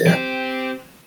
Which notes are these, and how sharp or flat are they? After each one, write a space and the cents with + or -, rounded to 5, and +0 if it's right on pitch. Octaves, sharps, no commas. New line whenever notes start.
C4 -10 G4 +0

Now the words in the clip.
edad.